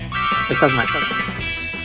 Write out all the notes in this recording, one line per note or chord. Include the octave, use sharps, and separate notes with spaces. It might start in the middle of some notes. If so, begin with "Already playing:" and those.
C#6 D6 E6 F6 G6 B6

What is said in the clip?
estás mal.